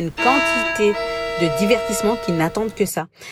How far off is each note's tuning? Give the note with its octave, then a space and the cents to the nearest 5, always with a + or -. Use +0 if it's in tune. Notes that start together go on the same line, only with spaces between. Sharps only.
E4 +0 A#5 -25
A#4 +0 E5 +10